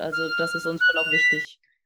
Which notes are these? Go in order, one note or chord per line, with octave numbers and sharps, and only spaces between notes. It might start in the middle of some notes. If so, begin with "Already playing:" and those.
F6
F#6
F7
B6